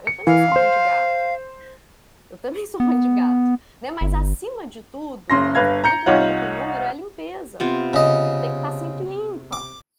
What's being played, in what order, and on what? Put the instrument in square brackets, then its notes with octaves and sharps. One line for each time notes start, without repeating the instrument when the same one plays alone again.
[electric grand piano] C#7
[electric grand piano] E3 [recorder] F5
[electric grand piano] C5 C6
[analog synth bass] B3
G1
[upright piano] F#1 C#3 C6 A#6
G1 B4 F5 G#6
A#5 G6 C#7
C2 D#4 F4 C#5 F#5
[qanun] C3 B3 F4
[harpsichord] C#3 D#5
D6